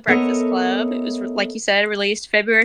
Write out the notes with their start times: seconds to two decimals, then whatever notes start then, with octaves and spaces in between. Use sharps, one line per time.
0.07 A3 B3 A4 A#4 C#5 D#5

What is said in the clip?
Breakfast Club. It was, like you said, released February